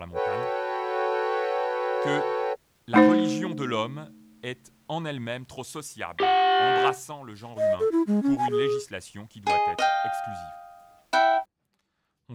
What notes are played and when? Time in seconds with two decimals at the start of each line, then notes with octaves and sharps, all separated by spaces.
0.15 F#4 A4 B4 C#5 G5
2.94 A3 D#4 C5
6.20 G4 F#5
7.58 D#5
7.80 A4
7.92 E4
8.07 G#3
8.23 C#4
8.38 G#5
8.50 G#4
9.47 G#4 D#5
9.79 D#5 F5 G5
11.13 E4 E5 F#5 G5